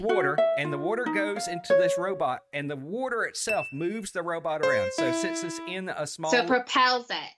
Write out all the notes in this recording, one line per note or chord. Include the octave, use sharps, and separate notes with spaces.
F#4
E5
F4
D#4
F5
C#5
E7
C5
E4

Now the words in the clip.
water and the water goes into this robot and the water itself moves the robot around. So since it's in a small So it propels it.